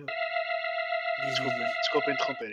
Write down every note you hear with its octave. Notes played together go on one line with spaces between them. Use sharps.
E5 F5